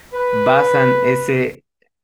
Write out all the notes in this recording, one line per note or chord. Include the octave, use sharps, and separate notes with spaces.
B4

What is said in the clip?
basan ese